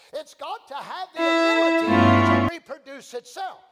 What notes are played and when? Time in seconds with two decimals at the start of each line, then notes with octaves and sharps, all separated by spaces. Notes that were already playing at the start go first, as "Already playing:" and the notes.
1.17 E4
1.87 G2 A3 B3 C#4 E4 F4